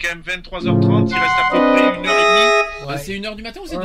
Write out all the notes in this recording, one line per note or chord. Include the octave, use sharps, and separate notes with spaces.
A2 C#3 F3
F#5 C6
C4 D4 B4 D#5
G#4 E5 D#6 A#6